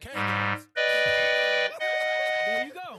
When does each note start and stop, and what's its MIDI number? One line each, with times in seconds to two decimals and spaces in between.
0.14 0.53 44
0.14 0.53 55
0.76 1.66 71
0.76 1.66 74
0.76 1.66 75
0.76 1.66 79
1.80 2.62 75
1.80 2.62 78